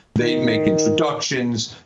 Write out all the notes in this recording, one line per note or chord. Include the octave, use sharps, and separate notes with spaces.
D#3